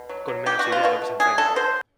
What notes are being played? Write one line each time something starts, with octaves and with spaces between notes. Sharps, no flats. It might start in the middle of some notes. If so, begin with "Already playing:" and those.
Already playing: B2
F#3
F#3
F#3 G4
F#4
B2
F4
B2 F#4
A3
F#3 G#4
F#3 A4
F#3 C5